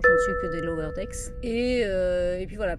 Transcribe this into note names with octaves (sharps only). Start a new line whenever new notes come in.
B4 E6 A6